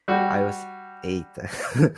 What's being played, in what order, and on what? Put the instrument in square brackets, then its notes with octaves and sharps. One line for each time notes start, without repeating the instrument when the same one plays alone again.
[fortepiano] G3 F#4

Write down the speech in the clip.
Aí assim, eita.